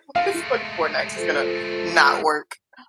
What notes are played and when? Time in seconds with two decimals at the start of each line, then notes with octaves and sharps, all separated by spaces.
0.16 G#3 A3 F5
1.16 F4 A4 C5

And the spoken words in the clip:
this fucking Fortnite's just gonna not work.